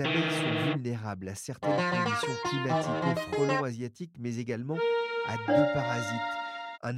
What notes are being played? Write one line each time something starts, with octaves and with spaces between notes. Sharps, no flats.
D#3 E3
G2
F3
F3
A#3
A#4
F4
D#3
D#2
E3
D#5
G#4
C4
A#4
D4 C#5 D5 F5 A#5